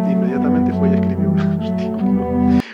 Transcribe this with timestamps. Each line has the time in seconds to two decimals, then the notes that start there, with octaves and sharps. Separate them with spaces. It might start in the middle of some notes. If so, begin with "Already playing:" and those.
Already playing: F#3 A3
0.28 F#2 G3 B3
0.72 F#3 A3
1.15 E3 G3
1.58 F#3 A3
2.01 E2 C3 G3 B3